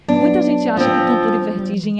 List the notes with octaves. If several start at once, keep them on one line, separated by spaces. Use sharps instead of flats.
F#3 B3 D4
F3 C4 D4